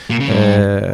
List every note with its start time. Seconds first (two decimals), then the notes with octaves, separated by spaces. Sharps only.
0.10 A#2
0.20 C#3
0.30 G2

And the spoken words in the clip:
Uh,